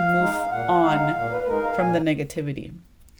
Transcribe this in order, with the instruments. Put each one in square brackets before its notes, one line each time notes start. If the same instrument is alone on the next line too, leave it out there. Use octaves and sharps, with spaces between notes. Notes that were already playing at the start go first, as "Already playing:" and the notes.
Already playing: [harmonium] F5
G#3 D#4
F5
A#2 F#5
G#3 D#4 F5
A#2 F5
B4
B4
G#3 D#4 A#4
F5
A#2 G#5